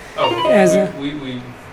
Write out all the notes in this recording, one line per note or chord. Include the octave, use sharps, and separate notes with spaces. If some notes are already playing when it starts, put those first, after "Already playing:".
A#5
F4
B5
D#5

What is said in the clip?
Oh, As we, a- we, we,